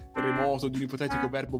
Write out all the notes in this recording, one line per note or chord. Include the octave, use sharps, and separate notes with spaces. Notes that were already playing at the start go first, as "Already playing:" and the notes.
C4 D4
B3 C#4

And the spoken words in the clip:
remoto di un ipotetico verbo